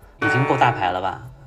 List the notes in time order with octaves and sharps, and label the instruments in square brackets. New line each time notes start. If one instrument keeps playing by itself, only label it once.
[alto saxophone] D3 [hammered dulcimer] D#3 F#4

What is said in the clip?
已经够大牌了吧？